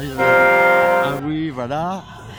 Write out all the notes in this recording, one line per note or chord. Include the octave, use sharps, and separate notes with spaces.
C3 F3 G3 C4 A#4 F5